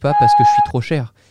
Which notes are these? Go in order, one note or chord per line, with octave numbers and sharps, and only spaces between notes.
G#5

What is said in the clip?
pas parce que je suis trop cher.